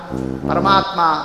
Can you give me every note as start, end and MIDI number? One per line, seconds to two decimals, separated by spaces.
0.11 0.35 36
0.41 0.80 37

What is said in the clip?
ಪರಮಾತ್ಮ